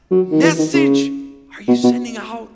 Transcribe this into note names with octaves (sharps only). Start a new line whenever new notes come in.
F#3
D#3
E3
D#3
C#3
B2
B2